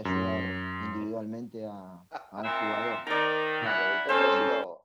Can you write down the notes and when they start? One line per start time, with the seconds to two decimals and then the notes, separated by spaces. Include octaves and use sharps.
0.05 F#2
2.43 A#2 C4 E5
3.07 D#3 D5 A#5
3.64 C#4 E4 F#5
4.09 F2 C#4 A4 C5